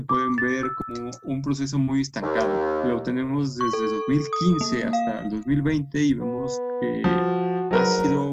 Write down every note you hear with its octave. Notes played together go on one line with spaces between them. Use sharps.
D6
A6
E6
D#2
C#6
A4
D#6
A#3
F5
B3
F3 F#4
G#2 F#3 A#4 B4